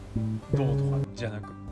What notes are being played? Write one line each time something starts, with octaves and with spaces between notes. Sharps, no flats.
A2
C#3